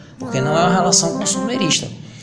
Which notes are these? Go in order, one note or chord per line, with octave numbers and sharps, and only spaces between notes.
C4
G3 A#3
C4
D4
C4
C4